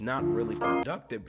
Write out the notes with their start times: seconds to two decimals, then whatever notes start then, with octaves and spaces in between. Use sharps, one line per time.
0.18 D2 F3
0.61 F3 A#3 C#4 D#5 C6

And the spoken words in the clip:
not really productive